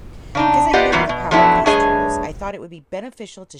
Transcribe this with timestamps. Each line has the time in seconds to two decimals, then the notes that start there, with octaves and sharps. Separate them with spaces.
0.35 C#3 D4 D#4
0.73 F4 G4 B4 D5 D#5 F#5
0.92 E3 F#3 G3 A#3 B3 F4
1.09 B2
1.31 F3 F#3 A3 B3 D4 E4
1.66 G2 A3 D4 G#4 C#5 D#5